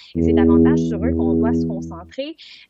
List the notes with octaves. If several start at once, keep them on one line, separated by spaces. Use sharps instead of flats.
E2
E2